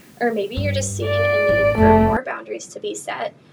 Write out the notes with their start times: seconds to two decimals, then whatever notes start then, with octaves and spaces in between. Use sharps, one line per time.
0.57 G2
1.05 D5
1.49 G#1
1.78 F1 C3 A3